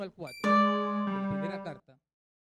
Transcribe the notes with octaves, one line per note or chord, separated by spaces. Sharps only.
D7
G#3 D5
G3